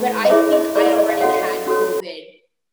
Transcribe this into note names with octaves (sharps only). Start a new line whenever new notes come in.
D#5
E4 G#4 C#5 E5
D#5
E4 G#4 C#5 D5
D5
D#5
F5
C#4 F#4 A4 C#5 F#5
C#4 F#4 A4 C#5